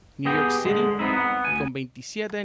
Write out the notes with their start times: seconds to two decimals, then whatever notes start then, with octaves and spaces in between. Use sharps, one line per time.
0.25 B3 G4 G#4 D#5 G5
0.65 D3 G#3
0.99 B3 C4 D#4 E4
1.14 B3 F#5
1.45 D2 G#5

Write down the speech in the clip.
New York City con 27.